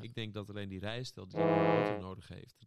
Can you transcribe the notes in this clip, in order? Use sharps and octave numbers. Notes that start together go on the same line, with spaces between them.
G#2 E3